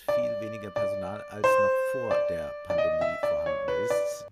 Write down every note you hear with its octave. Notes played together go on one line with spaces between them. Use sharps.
D5
D5
C5
D5
D5
D#5
E5
D5
C#5
B4
D5